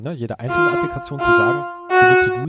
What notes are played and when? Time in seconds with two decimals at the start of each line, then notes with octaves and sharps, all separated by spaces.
0.49 F4
1.20 F4
1.90 F#4